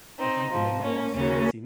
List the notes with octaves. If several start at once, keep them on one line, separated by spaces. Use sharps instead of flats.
C4 D#4
G#2 F3
A#3 C#4
D#2 C#3 F#3 A#3 C#4